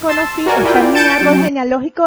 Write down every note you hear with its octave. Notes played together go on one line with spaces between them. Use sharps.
A5 C6 E6
F#4 A#4 D5 G#5
E4 F4 D5 G5
A5 G6 A6 C#7 D7 E7
F#3 C#4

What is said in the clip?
conocí, está en mi árbol genealógico